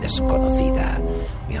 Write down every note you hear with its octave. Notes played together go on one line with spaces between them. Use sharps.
C4
E2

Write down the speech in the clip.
desconocida, me